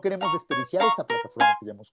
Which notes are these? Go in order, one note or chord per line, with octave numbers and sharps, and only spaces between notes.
F5 A#5 C#6
C#5
F5 A#5 C#6
A#4
F5 G#5 C6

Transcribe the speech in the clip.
queremos desperdiciar esta plataforma que ya hemos